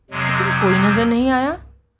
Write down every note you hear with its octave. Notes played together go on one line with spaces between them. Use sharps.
F2 C3 F#3 G#3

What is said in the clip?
लेकिन कोई नज़र नहीं आया।